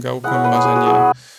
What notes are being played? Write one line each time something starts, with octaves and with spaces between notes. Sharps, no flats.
G#3 E4 F#5
C#5
B4
G#4
G#4
F#4
F#3 B3 E4 G#4